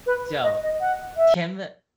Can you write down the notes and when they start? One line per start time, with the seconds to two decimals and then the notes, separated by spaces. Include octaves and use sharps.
0.06 B4
0.43 D#5
0.63 D#5
0.80 F#5
1.17 E5